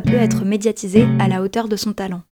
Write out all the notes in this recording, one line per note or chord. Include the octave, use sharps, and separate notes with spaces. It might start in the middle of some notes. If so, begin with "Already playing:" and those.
C3 F#3 A3
C3 F#3 A3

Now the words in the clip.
peu à être médiatisé à la hauteur de son talent.